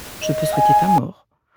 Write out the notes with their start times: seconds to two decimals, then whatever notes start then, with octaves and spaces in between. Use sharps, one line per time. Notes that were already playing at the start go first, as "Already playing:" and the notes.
0.22 D#5
0.53 G#5
0.82 G#5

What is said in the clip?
je peux souhaiter ta mort.